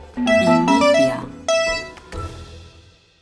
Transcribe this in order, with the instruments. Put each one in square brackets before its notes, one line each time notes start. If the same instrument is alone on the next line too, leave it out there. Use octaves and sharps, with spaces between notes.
[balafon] B3
[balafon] A3 [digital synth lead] E5
[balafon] B3
[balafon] C#4 [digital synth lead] E5
[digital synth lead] D5
E5
E5